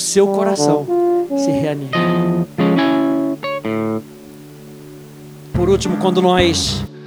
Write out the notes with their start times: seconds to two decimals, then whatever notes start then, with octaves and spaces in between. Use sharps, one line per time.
0.24 G3
0.58 D3
0.89 F4
1.31 C#4
1.93 E2 F3 D#5
2.58 F3 G#3 C#4
2.76 C#4 E4 G#5
3.44 C#5
3.65 A2
5.54 C#2 A2
5.85 G#3 D4
6.38 F2 F3 G3 C#4
6.65 C#2 G2 C3